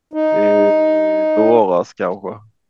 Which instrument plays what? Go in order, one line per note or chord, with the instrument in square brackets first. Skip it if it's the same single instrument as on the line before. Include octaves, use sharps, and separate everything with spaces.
[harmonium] D#4